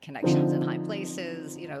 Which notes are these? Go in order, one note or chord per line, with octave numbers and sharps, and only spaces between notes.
D3 F3 C4 D#4